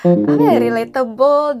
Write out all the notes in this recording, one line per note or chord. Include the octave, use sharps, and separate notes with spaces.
F3
G#2
D3
D3
A#2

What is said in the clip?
apa ya relatable